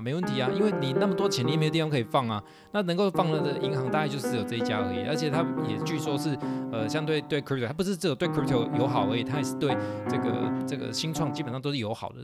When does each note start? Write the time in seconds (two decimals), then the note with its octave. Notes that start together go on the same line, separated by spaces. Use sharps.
0.23 G#3
0.47 G3
0.60 G3
0.72 F3
0.96 G3
1.20 G3
1.44 D#3
3.14 D#3
3.33 G3
3.38 F3
3.63 G3
3.87 G#3
4.24 B3
4.60 B3
4.78 B3
4.96 B3
5.14 B3
5.33 C3
5.57 D#3
5.81 D#3
6.06 D3
6.42 C3
6.79 D3
8.24 D#3
8.37 C3
8.48 D3
8.73 D3
8.97 C3
9.33 C3
9.69 G#2
10.06 B2
10.16 C3
10.27 B2
10.43 C3
11.15 D3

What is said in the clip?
没问题啊，因为你那么多钱，你也没有地方可以放啊。那能够放了的银行大概就是只有这一家而已，而且它也据说是 呃，相对对 crypto，它不是只有对 crypto 友好而已，它也是对这个这个新创基本上都是友好的。